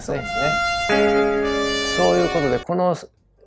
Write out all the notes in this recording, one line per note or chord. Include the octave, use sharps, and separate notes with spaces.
F5
G#3 C#4
D5
F#4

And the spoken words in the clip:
そうですね。そういうことで、この、